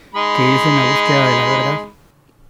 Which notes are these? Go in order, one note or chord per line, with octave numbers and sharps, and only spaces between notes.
G#3 D#4 B5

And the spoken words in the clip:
que es en la búsqueda de la verdad.